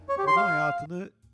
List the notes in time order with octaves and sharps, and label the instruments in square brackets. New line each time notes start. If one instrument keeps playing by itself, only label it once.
[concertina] C#5
G4
C6
F5